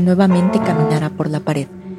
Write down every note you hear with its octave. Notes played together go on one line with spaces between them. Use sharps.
E1 C5 A#5
A3
B1 E2 B2 F4
D3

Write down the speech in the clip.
nuevamente caminara por la pared,